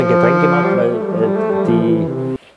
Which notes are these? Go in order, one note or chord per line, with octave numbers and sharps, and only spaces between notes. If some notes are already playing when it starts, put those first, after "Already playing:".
Already playing: F3
G3
A3
G3
F3
G3
A3
G3
F3
E3
C3